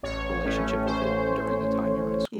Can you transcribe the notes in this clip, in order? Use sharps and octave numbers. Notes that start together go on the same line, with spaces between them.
A1 C#5
A2 A3 C#4
A1 C5